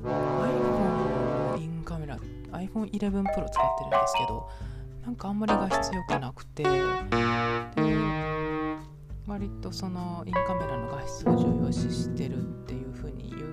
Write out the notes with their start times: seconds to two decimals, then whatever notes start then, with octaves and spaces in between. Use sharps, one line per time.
0.01 D2 B2
3.26 D#5 G5
3.56 E5 F#5 A#5 C6
3.92 C#5 E5 F#5 G5 C6 D6
4.14 A#5 D#7 F#7
5.48 B3 C#4 D#4 F4 D5 G5
5.70 A#3 C#4 G#4 C#5 E5 A5
5.93 A#5
6.09 B1 D3 A3 B3 G#5
6.65 F#4
7.12 A#2
7.77 D#3
10.33 C#5 B5
11.26 F#2 A#2 E3 F3 A#3 B3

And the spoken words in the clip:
iPhone のインカメラ iPhone11 Pro 使ってるんですけど なんかあんまり画質良くなくてで割とそのインカメラの画質を重要視してるっていうふうに